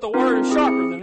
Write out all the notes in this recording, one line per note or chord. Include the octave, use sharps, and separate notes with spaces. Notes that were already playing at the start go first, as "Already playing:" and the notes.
C4 D4 D#4 F4 A#4
C4
C4 E4 G4 G#4
C#7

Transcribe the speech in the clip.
the Word is sharper than